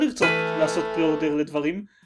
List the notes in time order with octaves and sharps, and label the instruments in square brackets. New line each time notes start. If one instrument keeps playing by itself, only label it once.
[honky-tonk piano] E3 F6 [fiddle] A3 [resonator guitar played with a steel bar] B4